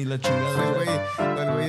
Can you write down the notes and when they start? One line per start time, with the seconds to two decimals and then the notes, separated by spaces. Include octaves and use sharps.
0.24 G2 C5
0.55 D3 A3 D4
0.87 G2 D5
1.18 D3 G3 D4 F4 E5
1.48 B2